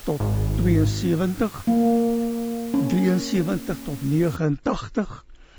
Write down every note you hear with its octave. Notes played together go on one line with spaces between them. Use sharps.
G#1
A#3
C#4